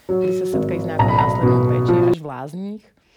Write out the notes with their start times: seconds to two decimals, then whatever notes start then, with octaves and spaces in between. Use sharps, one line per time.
0.09 F#3
0.53 G#1
0.99 B1 A#5
1.08 B5
1.18 A#5
1.43 B2
1.89 F3